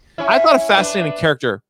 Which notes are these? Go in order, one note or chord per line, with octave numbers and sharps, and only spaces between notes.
C#4 E4
D4 B4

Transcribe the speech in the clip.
I thought a fascinating character.